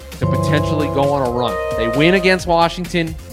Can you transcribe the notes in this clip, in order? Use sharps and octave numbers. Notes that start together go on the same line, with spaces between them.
G2 D3 E3 F3 C5 C#5 C6
A#4 D#5